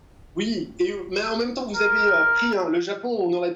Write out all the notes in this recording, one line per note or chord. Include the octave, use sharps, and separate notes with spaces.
A#4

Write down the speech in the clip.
Oui, et, mais en même temps, vous avez euh, pris hein, le Japon, on aurait